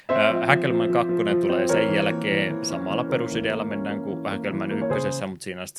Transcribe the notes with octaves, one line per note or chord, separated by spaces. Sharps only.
C4 C5 E5
F3
F3
F3
F3
F3
F3
C4
E3 A#4 C#5
E3
A#3
E3
E3
C#4
E3
A#3
E3
A#3
C#4
A#3
E3
A#3
E3
A#3
C#5
C#3 G#4 C5